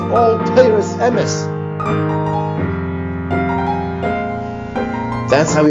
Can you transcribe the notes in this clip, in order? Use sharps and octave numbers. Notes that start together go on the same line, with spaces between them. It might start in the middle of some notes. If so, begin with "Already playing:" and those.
Already playing: G2 F3 A#3 D6 D#6
D#6
G2 F3 A#3
G#2 D#3 G#3
D#6
G#2 D#3 G#3 D6
A#5
A#5
G#5
F2 C3 G3
F2 C3 G3 F5
A#5
G5
G#5
A#2 G#3 C4 F5
A#2 G#3 C4 G5
A#5
C6
D6
D3 F3 C6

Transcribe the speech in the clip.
all Tyrus emes. That's how we